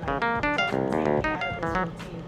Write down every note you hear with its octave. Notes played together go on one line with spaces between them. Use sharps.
C#3
A#3
D4
F5
C2
D#2
D2
D#4
F5
E3
F#3